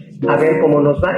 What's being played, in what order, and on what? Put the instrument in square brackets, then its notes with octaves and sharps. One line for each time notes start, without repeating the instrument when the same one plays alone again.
[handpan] C#4 F4 A#4 C#5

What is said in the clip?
a ver cómo nos va.